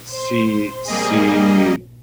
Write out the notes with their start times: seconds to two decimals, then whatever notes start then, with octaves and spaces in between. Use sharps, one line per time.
0.10 C5
0.88 G3 A#3 C4 G#4 D#5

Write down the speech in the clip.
se, se,